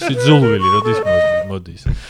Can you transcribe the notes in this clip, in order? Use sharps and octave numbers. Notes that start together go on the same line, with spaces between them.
B4
A#4
C#6
A4
D#5